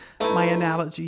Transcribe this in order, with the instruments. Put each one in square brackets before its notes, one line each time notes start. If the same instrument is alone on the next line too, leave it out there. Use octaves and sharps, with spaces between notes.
[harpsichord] A3 [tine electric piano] D#4 E4 [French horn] B4